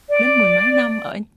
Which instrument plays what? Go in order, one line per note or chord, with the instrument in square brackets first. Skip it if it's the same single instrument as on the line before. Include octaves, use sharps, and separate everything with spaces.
[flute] D5